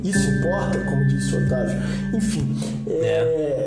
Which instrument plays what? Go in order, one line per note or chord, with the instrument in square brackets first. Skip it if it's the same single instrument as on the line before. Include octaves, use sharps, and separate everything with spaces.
[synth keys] A1 C#3 G3 G6 A6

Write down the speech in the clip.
Isso importa, como disse o Otávio. Enfim, é, é.